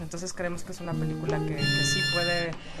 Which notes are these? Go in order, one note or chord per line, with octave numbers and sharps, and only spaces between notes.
D#3 A#3
D#3 G4 G#4
C#3 G3 F6 A6